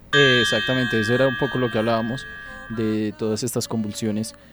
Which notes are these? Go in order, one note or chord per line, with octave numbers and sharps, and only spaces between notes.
D6 G6 G#6 A#6 G7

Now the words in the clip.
Exactamente, eso era un poco lo que hablábamos de todas estas convulsiones